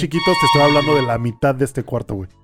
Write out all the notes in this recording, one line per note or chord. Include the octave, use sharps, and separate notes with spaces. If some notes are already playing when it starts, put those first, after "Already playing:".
A#5 C#6